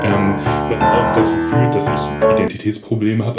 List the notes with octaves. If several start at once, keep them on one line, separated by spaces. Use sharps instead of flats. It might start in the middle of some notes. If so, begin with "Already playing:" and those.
Already playing: F#1 D3
D2
D2
E1 A5
E2
D3
D2
A3 C#5